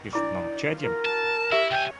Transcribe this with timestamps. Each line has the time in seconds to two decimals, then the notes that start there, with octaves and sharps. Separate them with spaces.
0.13 D4 E4 D5 D6
0.82 A#4
1.05 A5
1.52 E4 G4 E5 E6
1.71 C#2 G5 G#5